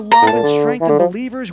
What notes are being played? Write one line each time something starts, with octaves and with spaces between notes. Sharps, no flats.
A#5
A2
A5
A#2
D3
E3
D3
F3